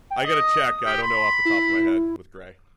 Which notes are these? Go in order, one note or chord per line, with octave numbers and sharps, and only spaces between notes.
G5
D#5 D#6
G4
B5 C6
E4